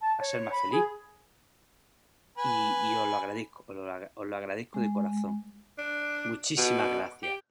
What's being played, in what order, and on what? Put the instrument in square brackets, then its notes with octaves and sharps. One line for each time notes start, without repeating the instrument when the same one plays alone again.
[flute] A5
C#5
B5
G#4
[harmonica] B4 G#5
[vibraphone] G#3
[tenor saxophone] D4
B2
G4